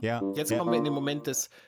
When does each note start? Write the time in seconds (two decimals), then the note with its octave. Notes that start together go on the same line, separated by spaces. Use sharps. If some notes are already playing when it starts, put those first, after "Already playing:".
0.20 G2
0.50 A2
0.66 A#2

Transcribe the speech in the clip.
Ja, Jetzt ja. kommen wir in den Moment des,